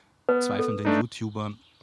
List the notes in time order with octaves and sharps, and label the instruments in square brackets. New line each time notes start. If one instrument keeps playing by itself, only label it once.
[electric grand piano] B3 [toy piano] B4
[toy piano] A4
[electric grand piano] A3 D4 D#4